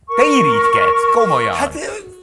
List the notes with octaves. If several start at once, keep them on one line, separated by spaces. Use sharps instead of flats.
A#4 C#6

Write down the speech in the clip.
Te irigykedsz, komolyan. Hát